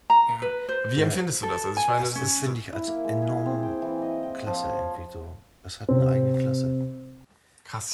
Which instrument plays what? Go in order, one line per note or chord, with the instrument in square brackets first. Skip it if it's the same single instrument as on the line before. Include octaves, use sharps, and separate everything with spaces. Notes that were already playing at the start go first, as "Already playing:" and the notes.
[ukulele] A#5
B4
C5
A4
G#5
C#4
[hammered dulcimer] E4
A#3
G#3
G#4
C4
G5
E3
D#5
G5
F3
C#5
[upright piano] C3 C4